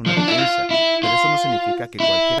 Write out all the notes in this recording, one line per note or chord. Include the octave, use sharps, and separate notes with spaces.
F3
D4
E4
F4
E4
F4
E4